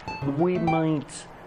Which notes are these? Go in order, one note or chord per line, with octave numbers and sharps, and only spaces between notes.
A5
C#3
A#4
A3
G5